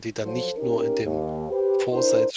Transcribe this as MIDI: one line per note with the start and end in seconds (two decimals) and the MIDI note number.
0.22 0.49 53
0.22 0.49 54
0.22 0.49 69
0.22 0.49 72
0.56 0.98 61
0.56 0.98 63
0.56 0.98 67
0.56 0.98 70
1.02 1.45 39
1.49 1.83 67
1.49 1.83 71
1.49 1.83 72
1.90 2.25 62
1.90 2.25 64
1.90 2.25 70
1.90 2.25 72